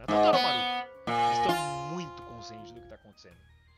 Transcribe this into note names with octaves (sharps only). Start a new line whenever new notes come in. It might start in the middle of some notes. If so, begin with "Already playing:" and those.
G#2
B3
A#2
F4